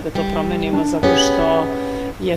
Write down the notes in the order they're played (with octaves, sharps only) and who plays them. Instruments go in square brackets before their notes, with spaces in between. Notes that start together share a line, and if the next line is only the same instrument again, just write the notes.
[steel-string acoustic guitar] G3
[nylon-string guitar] D4 A5
[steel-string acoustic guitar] B3 C#4 [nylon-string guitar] G4 G#4 C#5